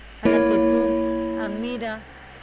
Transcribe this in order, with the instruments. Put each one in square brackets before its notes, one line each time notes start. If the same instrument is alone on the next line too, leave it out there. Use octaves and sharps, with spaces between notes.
[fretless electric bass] A#3 [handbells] E4 C#5